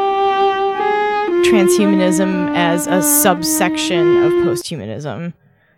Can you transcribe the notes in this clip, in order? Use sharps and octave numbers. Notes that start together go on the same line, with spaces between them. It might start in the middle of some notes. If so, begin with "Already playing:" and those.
Already playing: G4
G#4
F4
D#4
D4
D4
D#4
F4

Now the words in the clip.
transhumanism as a subsection of posthumanism.